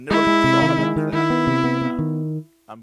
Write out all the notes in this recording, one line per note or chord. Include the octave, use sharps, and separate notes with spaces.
G#3 E4
G#3
C3
D#3
G#3
D#3
D#3 E4
B3
C3
B3
B3
D#3